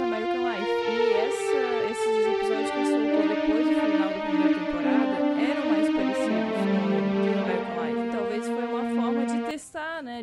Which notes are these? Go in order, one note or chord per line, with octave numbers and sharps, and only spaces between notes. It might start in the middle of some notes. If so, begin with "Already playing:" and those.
Already playing: F4
A#4
A4
G4
A4
A4
A4
G4
D4
D#4
D4
D#4
D4
C4
D4
D#4
C4
A3
G3
A3
A#3